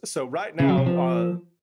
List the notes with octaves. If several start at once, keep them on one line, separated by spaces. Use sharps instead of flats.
C#3
F#3
C3
F3